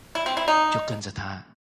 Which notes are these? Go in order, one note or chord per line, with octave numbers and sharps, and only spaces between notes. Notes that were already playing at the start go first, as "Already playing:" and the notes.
E4
C4
E4
D#4